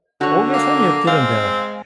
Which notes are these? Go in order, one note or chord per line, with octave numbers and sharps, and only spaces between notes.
D3 F#4 C#5
A#3
G#3 C4 F5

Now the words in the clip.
大げさに言ってるんではない。